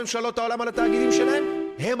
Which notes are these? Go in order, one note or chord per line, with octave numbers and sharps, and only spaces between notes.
E4 G4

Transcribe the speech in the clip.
ממשלות העולם על התאגידים שלהם, הם